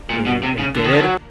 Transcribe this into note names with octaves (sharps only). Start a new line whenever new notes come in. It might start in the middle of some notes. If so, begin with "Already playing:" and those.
A#2
B2
C3
C#3
D3
D#3
F3
F#3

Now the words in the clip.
eh, el querer